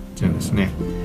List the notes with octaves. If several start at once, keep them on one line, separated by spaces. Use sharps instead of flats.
F2 G#2 C3 D#3 A#3 D#4
G2
G2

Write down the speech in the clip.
ていうんですね。